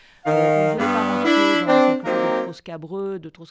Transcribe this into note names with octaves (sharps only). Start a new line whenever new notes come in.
D#3 F5
G2 B3
D4 E4
C4 D4
F#3 A#3 C4 D#4 G4 A#4